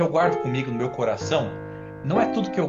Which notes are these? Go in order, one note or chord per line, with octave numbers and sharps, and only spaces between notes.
F4 G#4 A4
G#1
C4 D#4 F#4 E5 G5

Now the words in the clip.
eu guardo comigo no meu coração. Não é tudo que eu